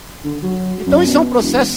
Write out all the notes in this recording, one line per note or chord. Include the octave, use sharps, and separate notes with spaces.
D3
F#3
F#2
B2
E1